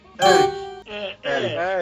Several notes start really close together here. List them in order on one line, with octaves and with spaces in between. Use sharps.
G5 F#4 G4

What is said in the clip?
Eric. É, é.